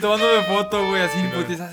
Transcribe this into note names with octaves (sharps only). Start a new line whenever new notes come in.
D#5
A4 D5